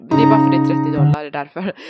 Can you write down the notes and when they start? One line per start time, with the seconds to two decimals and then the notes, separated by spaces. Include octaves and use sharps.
0.11 C#3 D#4 A#5
0.98 D3